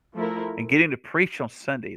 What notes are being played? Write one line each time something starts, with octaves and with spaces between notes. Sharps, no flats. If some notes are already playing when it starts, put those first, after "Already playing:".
F3 A3 E4 A#4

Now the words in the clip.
and getting to preach on Sunday.